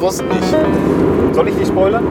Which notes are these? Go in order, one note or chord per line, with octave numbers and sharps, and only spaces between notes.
C4
F#3
F#3
D#4
G3